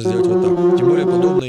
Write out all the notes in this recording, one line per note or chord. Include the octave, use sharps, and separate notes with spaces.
F#3
F3
F#3
F3
F3
F#3
F3
F#3
F3
F#3